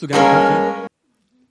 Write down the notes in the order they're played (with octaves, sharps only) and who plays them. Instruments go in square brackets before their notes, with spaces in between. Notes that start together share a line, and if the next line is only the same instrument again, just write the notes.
[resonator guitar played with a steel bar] G2 G#3 A#3 C#4 A#4